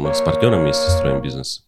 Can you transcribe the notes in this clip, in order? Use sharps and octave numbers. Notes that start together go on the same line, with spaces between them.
A#3 C#5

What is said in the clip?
Мы с партнером вместе строим бизнес.